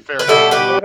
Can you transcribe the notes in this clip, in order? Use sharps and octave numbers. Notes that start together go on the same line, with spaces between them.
B4
B2 G3 B3 E4 A4
G4 B4